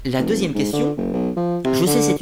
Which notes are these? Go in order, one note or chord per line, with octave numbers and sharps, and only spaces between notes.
F1
G#2
D3
F#1
B1
F3
C3
D3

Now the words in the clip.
la deuxième question, je sais c'est